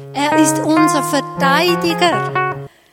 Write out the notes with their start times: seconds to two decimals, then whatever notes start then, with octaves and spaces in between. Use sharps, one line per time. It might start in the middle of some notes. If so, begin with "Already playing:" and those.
Already playing: C#3
0.31 C#3 D#4
0.77 D#3 F4
1.37 F3
1.68 F3 F#4
1.90 G#4
2.12 C#3 F#4
2.35 F#4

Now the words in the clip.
Er ist unser Verteidiger.